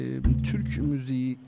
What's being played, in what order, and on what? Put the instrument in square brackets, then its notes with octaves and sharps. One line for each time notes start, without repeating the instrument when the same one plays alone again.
[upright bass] D2 C3